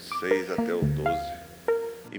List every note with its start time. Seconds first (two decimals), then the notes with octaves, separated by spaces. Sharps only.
0.12 D6
0.31 A#4
0.58 A#3
0.82 D2
1.06 F5
1.68 A#4